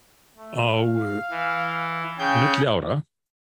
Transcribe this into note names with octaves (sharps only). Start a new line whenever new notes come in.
A3
F5
E3
C#3 G#4 G5 G6